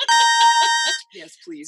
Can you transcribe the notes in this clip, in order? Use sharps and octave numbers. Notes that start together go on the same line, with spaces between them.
A#5 G6 A#6